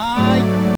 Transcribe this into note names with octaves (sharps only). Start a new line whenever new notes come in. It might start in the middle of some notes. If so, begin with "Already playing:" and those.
G#2 F#3 A3 D5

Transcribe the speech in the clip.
はーい。